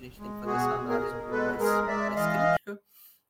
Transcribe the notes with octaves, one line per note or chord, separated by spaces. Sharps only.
G#3
B2 F#4 G#4
B2
G#4 A#4
B2
G#3 A4 B4
G#3 G#4 A#4
G#3 D5 E5
E3 D#5 F5